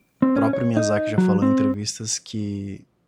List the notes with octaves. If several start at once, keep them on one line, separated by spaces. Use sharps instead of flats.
C4
C#4
C#5
D#4
F#3
C4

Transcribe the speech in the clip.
o próprio Miyazaki já falou em entrevistas que